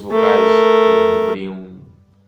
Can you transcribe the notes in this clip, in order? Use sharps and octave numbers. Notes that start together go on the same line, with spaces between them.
A3 A#4